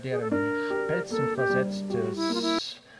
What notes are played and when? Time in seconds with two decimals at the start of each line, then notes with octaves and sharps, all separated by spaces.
0.11 G#4
0.21 A4
0.31 D4 A#4
0.70 G4
1.10 A#3 A4
1.37 G4
1.50 G3
1.89 F#4 G4
2.16 E4
2.29 A#3
2.34 F4
2.42 E4